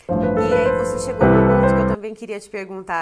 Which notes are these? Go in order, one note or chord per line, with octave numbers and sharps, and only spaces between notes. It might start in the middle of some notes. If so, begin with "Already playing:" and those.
A1 G2 F3 C5
B4
A4
B4
C5
C2 C3 E3 G3 B4
A4
B4
C5